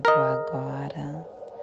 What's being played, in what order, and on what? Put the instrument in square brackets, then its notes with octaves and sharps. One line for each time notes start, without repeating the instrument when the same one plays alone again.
[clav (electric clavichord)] A#4 D#5